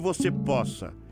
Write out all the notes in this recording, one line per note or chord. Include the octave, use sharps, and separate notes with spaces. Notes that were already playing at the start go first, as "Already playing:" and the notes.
C#3 G3 A3 C#4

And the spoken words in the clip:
você possa